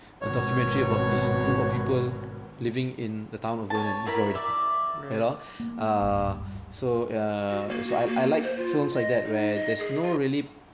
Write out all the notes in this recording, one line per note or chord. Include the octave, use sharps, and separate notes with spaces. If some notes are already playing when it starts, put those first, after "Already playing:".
G#1 B2 C#5
C#5 A5
E4 A#4 B5
D5 E5
A#3
G1
D1
G2
F#4
A#3
F#4
A#3
C5
F4
D#5
D#4
D#5
G#4
F4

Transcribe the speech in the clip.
a documentary about this group of people living in the town of Vernon in Florida Right. you know uh, so uh, so I, I like films like that where there's no really